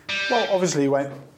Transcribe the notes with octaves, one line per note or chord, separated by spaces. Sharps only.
G3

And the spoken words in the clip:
Well, obviously, when